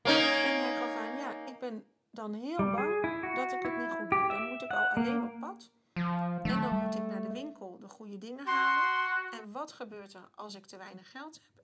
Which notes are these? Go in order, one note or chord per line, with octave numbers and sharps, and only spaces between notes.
A#3 C#4 D#4
G3
G#4
E4
F#4
E4
G4
E5
F#5
A#3
F3
D#3 F#3 A3
G3
F#4 C6